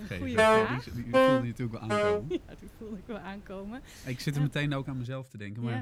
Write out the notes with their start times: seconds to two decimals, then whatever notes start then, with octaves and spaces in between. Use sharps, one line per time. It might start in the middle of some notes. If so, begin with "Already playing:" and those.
0.37 A3
1.14 C4
1.90 G#3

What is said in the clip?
geven? goede Ja, vraag. die, die voelde je natuurlijk wel aankomen. Ja, die voelde ik wel aankomen. Ik zit er meteen ook aan mezelf te denken, maar Ja.